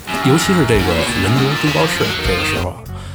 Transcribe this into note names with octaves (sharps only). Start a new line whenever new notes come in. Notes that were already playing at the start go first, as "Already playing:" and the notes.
F#2
F2
F#2
G#2
A#2
B2
A#2
F#2
G#2
A#2
C#3
F3
F3
G#3
F#3
D#3
F3
D#3